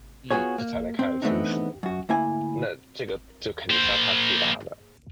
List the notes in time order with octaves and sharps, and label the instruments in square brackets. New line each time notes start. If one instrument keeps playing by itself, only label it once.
[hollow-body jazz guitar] B3 F4 F#4 G#4 C#5
A#3
C4
E3 A3 B3 C4 D4 D#4
F#2 F#4
D2 A#3 E4 G#5
[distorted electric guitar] A#3 C5